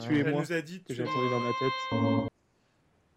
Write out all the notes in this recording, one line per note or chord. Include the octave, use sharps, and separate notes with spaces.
C5
A2 A#3 C#4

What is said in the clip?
Elle tuez-moi nous a dit que j'ai entendu dans ma tête?